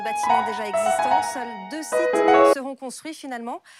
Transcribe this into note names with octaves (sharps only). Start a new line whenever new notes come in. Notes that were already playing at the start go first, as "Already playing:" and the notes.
Already playing: G#5
B5
F#5 A#5
E5
F#5
G#5
F#5 A#5
B4 D#5
E4 G#4
F#5
C#5 E5